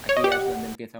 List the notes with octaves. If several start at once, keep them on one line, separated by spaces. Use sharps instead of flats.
C#5
D#5
G4
F#5